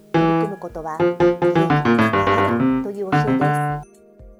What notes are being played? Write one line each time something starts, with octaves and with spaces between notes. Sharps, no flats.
E3
F3
F3
F3
E3
D3
A#2
A2
G2
G2
G2
A#2
C3
D3
C3
D3